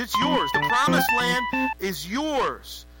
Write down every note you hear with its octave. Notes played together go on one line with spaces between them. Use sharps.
C6
F3 C4 B5
D3 A5
B5
A5
F3 C4
G5
A5
F3 B5
C4 A5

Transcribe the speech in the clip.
It's yours. The promised land is yours.